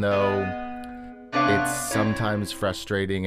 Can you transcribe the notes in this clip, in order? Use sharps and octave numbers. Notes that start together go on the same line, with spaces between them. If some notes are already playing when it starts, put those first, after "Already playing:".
G#3 B3
C3 B3 D4 B4 C#5 F5
C4 E4 C#5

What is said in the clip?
though it's sometimes frustrating